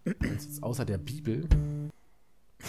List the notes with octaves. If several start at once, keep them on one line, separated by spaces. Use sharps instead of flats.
D3
D3